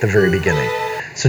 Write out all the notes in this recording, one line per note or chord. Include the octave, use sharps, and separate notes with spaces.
F#2 G4 F#6
A4 B4 D#5 A5